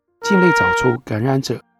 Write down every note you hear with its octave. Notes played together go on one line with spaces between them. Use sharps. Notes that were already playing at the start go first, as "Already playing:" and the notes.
A#4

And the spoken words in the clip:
尽力找出感染者